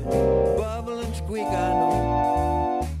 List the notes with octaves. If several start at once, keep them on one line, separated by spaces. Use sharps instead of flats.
C3 D#3 F#3 G3 A#3 C4
F3
B3 D4 F4 F#5 A5